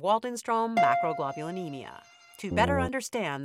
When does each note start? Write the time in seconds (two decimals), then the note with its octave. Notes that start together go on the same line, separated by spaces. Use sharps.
0.77 F5
2.51 F2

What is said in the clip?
Waldenstrom macroglobulinemia. To better understand